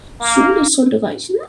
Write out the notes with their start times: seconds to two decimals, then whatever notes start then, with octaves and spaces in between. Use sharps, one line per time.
0.20 A#3